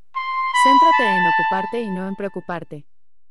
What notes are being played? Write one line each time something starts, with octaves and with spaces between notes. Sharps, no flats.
C6
B5
A5